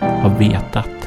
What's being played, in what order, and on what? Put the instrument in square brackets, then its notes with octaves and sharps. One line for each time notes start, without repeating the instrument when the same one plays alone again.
[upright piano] E2 B2 G3 D5 G5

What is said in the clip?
har vetat